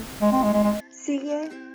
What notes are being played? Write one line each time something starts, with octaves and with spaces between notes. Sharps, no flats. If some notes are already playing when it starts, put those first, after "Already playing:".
G#3
C4
G#3
G#3
G#3